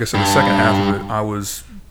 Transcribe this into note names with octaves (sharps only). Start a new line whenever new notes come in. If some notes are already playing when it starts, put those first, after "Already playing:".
G2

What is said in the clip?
I said, the second half of it, I was